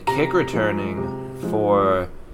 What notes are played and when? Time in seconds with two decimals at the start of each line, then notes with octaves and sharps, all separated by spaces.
0.07 C3 A#5
0.53 F3 G#3
0.97 C3
1.43 F3 G#3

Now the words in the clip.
kick returning for